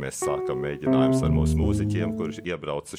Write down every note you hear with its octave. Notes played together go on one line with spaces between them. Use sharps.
F#4
C3
D#2
G#2
A3